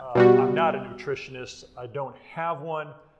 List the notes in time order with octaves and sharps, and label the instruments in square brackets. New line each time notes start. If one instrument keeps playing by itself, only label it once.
[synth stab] B2 G3 F#4